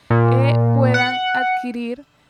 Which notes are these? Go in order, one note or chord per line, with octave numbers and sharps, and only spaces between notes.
A#2
F#5